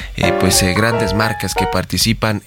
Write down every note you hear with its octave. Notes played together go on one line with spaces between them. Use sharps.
G3 D4 F4 C#5
C#5 G5
C#6
A#4 E5 A5
G#5 A6
A#4 F#5 A#5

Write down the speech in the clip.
eh, pues eh, grandes marcas que participan